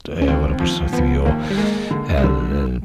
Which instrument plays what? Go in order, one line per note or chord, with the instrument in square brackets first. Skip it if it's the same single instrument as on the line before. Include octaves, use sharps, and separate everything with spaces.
[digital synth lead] C#4
[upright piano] D#2 [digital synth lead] C4
[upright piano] F3
[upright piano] F3 [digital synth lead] B3
[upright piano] D#2 [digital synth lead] A#3
[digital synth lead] G3
[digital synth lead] G#3 [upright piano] A#3
[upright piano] D3
[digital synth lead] G#3
[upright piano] D3 [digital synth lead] G3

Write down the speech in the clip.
eh, bueno, pues recibió el,